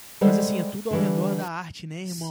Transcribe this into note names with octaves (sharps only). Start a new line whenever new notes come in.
G3 G#3 A4 C5 F#5
D3 E3 G3